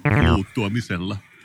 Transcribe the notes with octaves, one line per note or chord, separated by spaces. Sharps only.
D3
G#2
D3
E2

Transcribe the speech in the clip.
luuttuamisella?